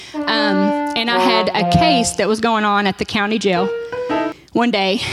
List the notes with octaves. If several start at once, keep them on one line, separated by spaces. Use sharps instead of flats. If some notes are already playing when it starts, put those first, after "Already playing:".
D4
F#3
F3
A#4
B4
D#4 E4 A4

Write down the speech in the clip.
Um, and I had a case that was going on at the county jail one day.